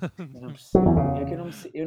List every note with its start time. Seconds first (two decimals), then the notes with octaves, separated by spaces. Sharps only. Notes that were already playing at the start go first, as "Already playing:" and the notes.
0.75 F#3
0.86 E2
0.97 C#3